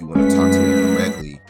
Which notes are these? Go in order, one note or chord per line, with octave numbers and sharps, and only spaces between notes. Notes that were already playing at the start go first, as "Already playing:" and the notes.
F#2 G#3 A3 C#4 B4 B6